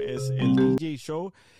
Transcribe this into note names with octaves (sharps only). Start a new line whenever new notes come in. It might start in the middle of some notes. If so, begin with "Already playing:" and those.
Already playing: G#4
C3
G3 C4
G4